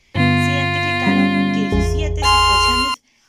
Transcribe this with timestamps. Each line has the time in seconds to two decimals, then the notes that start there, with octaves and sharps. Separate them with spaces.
0.16 G2 D3 B3 F4
1.06 G3 C#4
1.72 G#1 E2 G#4
2.22 G#5 C6 F6